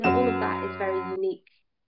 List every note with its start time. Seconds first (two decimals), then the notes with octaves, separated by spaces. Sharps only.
0.04 F#2 F#4 E7